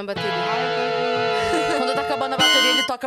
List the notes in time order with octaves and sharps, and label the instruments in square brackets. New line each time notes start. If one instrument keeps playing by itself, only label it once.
[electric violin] A4 F5 [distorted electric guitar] B4 G#5
[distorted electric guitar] D#4 [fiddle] C6 F#6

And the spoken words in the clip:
a bateria. Ah, eu quero o violão dele. Quando tá acabando a bateria, ele toca